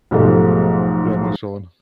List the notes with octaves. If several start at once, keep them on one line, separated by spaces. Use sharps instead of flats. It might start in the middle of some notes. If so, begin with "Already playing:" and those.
B1 G#2 F3 G3 A3